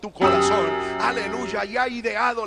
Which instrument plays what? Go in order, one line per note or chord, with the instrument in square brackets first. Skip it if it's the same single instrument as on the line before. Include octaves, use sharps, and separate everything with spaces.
[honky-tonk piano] F#2 G4 D#6 E6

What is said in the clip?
tu corazón. Aleluya. Y ha ideado